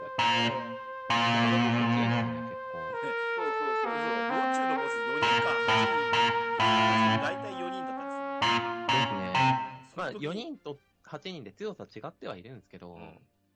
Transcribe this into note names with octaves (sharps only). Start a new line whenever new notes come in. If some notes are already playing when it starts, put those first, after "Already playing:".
Already playing: C5
A#2
A#2
A#4
A4
A#3
C4
A#4
A#2
A2
A#2
A2 F4
C#4
C4
C#4
A#2 F4
A#2 C#4
C3